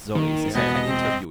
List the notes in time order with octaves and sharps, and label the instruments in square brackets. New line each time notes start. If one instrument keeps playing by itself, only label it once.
[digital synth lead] D#3 [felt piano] A#3 D#4
[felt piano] E1 B2 A6 [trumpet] B3 [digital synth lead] D#5
[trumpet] C4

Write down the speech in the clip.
Sorry, es ist Ja, ja, ja. kein Interview.